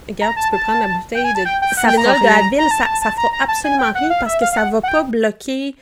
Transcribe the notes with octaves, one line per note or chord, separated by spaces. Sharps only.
A#5
A5
A5
G5
G#5
A5
G5
G5
F#5
G5
A#5
A#5
A5
A#5
A5
A5
A#5
A#5
A5
G#5
G5
F#5
F5
E5
F5
F5
F#5
F#5
G5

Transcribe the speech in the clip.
regarde, tu peux prendre la bouteille de Tylenol de. Advil, ça, ça fera absolument rien parce que ça va pas bloquer